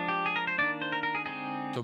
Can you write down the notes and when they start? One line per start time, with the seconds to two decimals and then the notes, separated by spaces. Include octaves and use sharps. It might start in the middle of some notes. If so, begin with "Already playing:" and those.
Already playing: F3 G#3 D4
0.08 G4
0.26 G#4
0.36 A#4
0.47 C5
0.58 D#3 A#3 D4 D5
0.82 C5
0.92 A#4
1.03 A#4
1.15 G#4
1.25 D3 G#3 C4 D#4 G#4